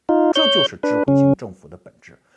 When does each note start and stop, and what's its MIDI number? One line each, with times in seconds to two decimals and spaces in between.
0.09 0.32 63
0.09 0.32 65
0.36 0.66 73
0.36 0.66 91
0.83 1.03 62
0.83 1.03 71
1.08 1.33 49
1.08 1.33 61